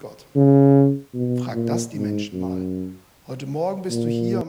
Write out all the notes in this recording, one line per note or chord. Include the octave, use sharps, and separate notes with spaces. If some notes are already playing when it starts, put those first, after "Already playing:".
C#3
B2
A#2
G#2
F#2
A#2